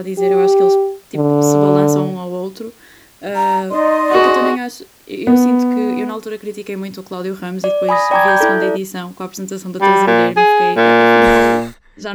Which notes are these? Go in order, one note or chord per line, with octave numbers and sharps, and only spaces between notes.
G4
D3
A#5
D#4 D5 D#5 C6
F#4 G#4
B3
D5
G#5 B5 D#6 A#6
D5 G5 A#5 B5 D6 G#6
G6
E4 A4
D5
G3
A#2
G#4
A#2